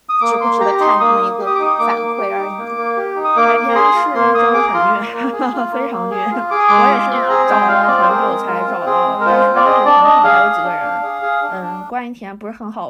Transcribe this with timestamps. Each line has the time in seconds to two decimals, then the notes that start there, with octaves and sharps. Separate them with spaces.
0.09 D#6
0.21 A#3 D6
0.41 A#3 C6
0.60 G4 A#5
0.80 D#4 C6
1.00 A#3 D#6
1.20 A#3
1.39 G4
1.46 D#6
1.55 D6
1.59 D#4 D#6
1.79 A#3 D6
1.98 A#3
2.19 G4
2.37 D#4
2.58 A#3
2.77 A#3
2.97 G4
3.16 D#4
3.24 D#6
3.36 A#3 D6
3.56 A#3
3.69 A#5
3.75 G#4 C6
3.95 F4
4.14 A#3 C6
4.34 A#3 D#6
4.53 G#4 D6
4.68 A#5
4.74 F4 C6
4.94 A#3
5.13 A#3
5.33 G#4
5.53 F4
5.71 A#3
5.91 A#3
6.11 G#4
6.31 F4
6.50 G#4 D6
6.59 D#6
6.68 G#3 D6
6.90 F4
7.10 C4
7.29 G#4 A#5
7.49 G#3 G5
7.68 F4 F5
7.83 D#5
7.88 C4 D5
8.02 C5
8.08 G#4 A#4
8.27 G#3
8.47 F4
8.67 C4
8.86 G#4
9.06 G#3
9.20 A#4
9.26 F4 C5
9.45 C4
9.56 D5
9.65 G#4 D#5
9.85 D4 D5
10.04 D4 D#5
10.24 G#4 F5
10.43 G#4
10.64 D4
10.83 D4
11.03 G#4
11.22 G#4
11.42 D4
11.62 D4